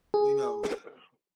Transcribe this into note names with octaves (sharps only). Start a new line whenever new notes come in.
G#4